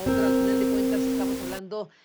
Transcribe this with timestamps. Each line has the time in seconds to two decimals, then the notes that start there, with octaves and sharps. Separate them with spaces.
0.06 C4 A#4